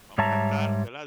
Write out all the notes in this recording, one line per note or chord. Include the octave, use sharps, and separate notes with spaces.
G#2 G3 C#5 E5 A5 A#5